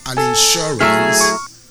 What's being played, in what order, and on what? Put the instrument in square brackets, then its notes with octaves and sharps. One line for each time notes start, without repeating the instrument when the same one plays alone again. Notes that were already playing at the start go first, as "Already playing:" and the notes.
[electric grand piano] A4 G#5
[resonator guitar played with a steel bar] F#3 A3 E4 [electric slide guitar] G#4 [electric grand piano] E6 F6
[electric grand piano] C#6